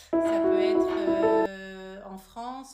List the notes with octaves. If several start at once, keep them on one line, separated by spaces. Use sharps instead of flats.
E4
F#4
E4
E4
A4